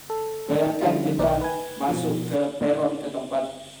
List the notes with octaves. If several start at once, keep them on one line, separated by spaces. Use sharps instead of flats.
A4
D3 F3 G3 C#4 E4 F4
B1 D#4 D5
B4 G#5
B2 F3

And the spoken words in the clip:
Bayangkan kita masuk ke peron ke tempat